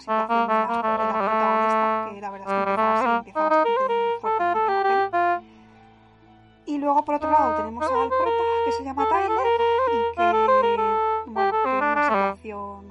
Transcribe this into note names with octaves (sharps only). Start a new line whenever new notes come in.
A3
A#3
A3
A#3
A3
A3
A3
G3
A3
G3
G3
A3
C4
A#3
D#4
D#4
A#4
C5
A#4
A4
F4
A4
G4
G4
F4
D#4
D#4
C5
A#4
C5
A#4
A4
G4
A4
C5
A#4
A#4
C5
A#4
F4
A4
C5
A#4
A4
G4
A4
C4
D4
D4
A3
G3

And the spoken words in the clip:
situación de la, oh. de la protagonista, que la verdad es que empezar así empieza bastante fuertecita la peli. Y luego por otro lado tenemos al prota, que se llama Tyler y que bueno, tiene una situación